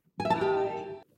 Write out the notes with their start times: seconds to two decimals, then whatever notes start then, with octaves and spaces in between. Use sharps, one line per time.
0.20 G#5
0.25 E5
0.30 A5
0.36 E4
0.41 G4